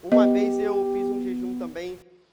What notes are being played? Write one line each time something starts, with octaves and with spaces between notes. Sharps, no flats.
B3 G4 D#5